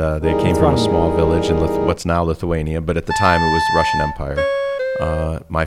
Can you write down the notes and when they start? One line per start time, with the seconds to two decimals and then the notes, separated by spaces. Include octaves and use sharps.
0.23 E2 G3 D#4 G#4 A#4
3.11 A5
4.37 C#5
4.79 C5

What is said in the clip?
uh, they came from a small village in Lith- what's now Lithuania, but at the time it was the Russian Empire. Uh, my